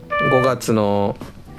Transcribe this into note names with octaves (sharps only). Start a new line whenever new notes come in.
D5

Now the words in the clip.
5月の